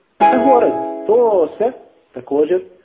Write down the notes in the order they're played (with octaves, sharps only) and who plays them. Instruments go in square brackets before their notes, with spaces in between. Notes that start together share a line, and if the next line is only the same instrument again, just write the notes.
[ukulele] C#4 E4 G#4 B4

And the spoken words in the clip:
fa to se također